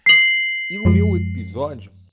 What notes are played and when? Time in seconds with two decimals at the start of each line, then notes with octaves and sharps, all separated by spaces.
0.06 C7 F#7
0.85 F#2 F3 G#3